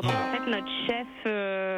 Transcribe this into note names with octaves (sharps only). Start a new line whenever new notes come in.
D#3 C4